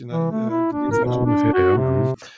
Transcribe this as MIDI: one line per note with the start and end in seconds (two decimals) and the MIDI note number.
0.12 0.27 52
0.32 0.47 57
0.50 0.70 64
0.73 0.91 62
0.92 1.03 70
1.05 1.24 47
1.26 1.50 62
1.54 1.74 66
1.77 2.12 48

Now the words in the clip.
in der, äh, gelesen habe. Ungefähr, ja. Mhm.